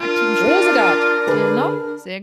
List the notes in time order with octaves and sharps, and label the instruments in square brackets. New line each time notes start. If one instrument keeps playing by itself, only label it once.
[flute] D4 [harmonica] F4 [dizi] A#4
[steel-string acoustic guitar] D3 G#4 B4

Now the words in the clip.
aktiven Spielern. Rosengard. Genau, sehr